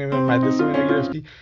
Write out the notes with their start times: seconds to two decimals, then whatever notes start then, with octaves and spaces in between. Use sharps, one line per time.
0.12 C4
0.28 C4
0.43 D#4
0.59 F4
0.74 C#4
0.89 F4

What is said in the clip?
و مدرسه و اینا گرفتی.